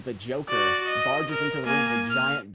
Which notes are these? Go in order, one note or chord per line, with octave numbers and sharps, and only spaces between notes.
F#4 D5
D#5
A#4
A#3 G#5
F6